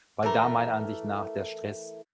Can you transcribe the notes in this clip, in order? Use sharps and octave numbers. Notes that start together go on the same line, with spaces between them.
E3 A3 A4 A#4